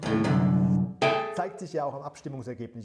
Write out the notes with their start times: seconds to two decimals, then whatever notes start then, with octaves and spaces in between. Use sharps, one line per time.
0.03 D#2 A2
0.24 C2 F#2 D3
1.02 G#4 A4 E5 G5